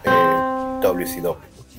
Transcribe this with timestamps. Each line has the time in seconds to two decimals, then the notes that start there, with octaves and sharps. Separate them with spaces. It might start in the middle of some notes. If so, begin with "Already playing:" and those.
0.07 C4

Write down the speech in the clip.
eh, WCW.